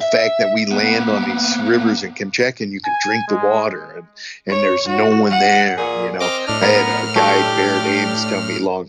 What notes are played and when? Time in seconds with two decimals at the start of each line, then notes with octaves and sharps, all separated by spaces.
0.01 E5
0.71 A#3 B3
2.84 G#5
3.28 G#3
4.50 C#5
4.89 F#4
5.31 F#5
5.78 A#2 G#4
6.20 C4 D#5 D6 F6
6.47 A2 D4 F6
6.62 B3 A#4
7.16 A3 F#4 G4
7.43 D4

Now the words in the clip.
fact that we land on these rivers in Kamchatka and you can drink the water and and there's no one there. And you know I had a guide Barrett Ames tell me a long